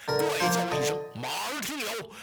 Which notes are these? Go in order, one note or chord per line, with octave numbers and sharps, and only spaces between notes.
D3 A#4
F3 A#3 C5
D3 D#5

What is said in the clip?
怪叫一声：“马儿听了！